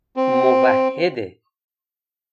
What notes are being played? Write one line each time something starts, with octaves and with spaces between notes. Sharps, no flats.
C4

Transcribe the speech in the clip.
موحد